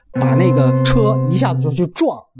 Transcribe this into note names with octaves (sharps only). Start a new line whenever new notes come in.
C3 B3 C5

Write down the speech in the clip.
把那个车一下子就去撞